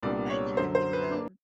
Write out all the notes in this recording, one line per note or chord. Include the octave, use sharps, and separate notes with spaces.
C2 A#2 G3 B3 D4 D5
C#5
F#2 D3 F#3 C5
C5
B4
A#3 D4